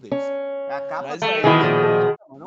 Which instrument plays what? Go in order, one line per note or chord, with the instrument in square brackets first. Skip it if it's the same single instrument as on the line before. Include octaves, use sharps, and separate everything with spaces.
[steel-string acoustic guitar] C#4
[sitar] A3
[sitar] B2 D#3 G#4 [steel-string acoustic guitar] E3 B3 E4
[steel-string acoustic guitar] A#2 F3